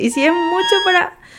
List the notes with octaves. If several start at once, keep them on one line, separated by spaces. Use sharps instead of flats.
A#5
G#6